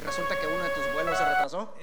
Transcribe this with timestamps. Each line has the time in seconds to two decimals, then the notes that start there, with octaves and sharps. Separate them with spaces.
0.07 C#5
1.07 E5
1.12 F#5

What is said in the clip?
resulta que uno de tus vuelos se retrasó?